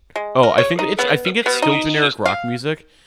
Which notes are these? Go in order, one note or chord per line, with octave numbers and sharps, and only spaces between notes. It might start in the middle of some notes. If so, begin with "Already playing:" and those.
G#3
A#4
C#5
D#4
B3
B3
D#4
F5